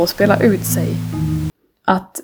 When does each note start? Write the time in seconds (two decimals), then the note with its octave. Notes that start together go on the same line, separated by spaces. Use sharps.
0.19 A2 E3 B3
0.66 A2 E3 B3
1.12 E2 D#3 A3 D#4
1.28 D#4